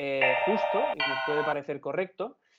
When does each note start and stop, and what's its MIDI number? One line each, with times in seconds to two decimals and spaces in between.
0.22 0.93 74
0.22 0.93 75
0.22 0.93 77
0.22 0.93 79
0.22 0.93 81
0.22 0.93 82
1.00 1.52 76
1.00 1.52 79
1.00 1.52 82
1.00 1.52 84
1.00 1.52 90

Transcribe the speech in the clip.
justo y nos puede parecer correcto,